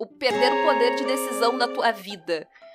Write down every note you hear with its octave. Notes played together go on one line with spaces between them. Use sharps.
C4 G#4 C#5 A#5
D5